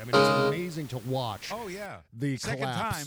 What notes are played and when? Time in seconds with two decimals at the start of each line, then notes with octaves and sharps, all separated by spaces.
0.13 C#3 G#3 D#4 A#4